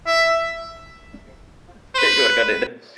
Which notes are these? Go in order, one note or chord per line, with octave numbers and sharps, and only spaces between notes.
E5
C5
B4